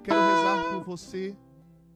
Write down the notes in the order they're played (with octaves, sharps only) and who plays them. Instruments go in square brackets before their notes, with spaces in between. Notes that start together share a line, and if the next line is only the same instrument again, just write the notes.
[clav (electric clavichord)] E4 [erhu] B4